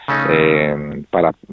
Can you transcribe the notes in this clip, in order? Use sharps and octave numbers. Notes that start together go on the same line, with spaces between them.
C#3 A3 C#4 D#4